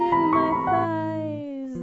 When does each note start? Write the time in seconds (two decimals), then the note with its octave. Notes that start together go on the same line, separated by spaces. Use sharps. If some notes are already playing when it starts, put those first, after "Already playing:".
Already playing: A#5
0.12 B5
0.33 C#6
0.52 B5
0.67 F#5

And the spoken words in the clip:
in my thighs?